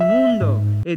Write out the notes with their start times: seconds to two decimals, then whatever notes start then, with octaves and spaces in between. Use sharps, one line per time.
0.01 E5
0.41 G#2